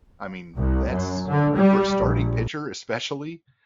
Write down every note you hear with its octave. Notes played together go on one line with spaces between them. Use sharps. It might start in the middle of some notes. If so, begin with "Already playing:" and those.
C2
F#2
D3
G3
A#1